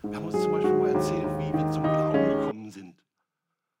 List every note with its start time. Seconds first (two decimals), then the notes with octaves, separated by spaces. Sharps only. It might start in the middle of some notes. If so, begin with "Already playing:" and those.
0.04 G#2
0.34 F#3 G#4
0.64 G#2 F#4
0.94 D#2
1.24 D#2
1.54 D#3
1.83 D#2 D#4
2.14 G#3 C#4